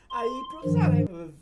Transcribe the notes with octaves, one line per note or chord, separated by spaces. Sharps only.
C6
G2 D#3 F3